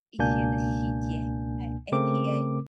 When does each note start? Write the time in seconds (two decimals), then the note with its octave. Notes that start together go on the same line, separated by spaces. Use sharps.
0.19 C#2 B2 A#3 D4 G#5 G6
1.92 C#3 A3 C4 A#4 D6